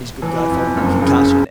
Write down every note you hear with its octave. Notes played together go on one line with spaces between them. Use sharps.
E3
F2
F#1
C#3